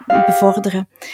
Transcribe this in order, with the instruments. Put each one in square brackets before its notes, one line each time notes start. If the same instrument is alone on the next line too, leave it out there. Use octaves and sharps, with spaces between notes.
[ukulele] G4 G#4 F5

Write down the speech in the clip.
bevorderen.